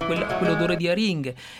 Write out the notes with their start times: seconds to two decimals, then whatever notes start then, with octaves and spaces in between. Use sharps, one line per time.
0.01 E3
0.16 G#3
0.30 F#3 A3
0.45 G#3